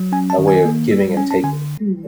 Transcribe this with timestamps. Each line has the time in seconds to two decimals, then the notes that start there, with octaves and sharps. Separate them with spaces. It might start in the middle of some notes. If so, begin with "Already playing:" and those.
Already playing: F#3
0.12 C#4 G#5
0.30 A5
0.39 D#3
0.48 G#5
0.65 A#3
0.91 G3
1.17 C#4 G#5
1.31 A5
1.44 D3 G#5